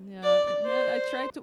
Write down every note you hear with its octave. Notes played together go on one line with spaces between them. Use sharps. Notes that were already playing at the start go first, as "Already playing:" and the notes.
D5
C5